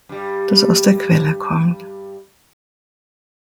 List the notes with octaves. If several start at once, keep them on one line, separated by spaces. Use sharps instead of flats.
G2 G3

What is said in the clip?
das aus der Quelle kommt.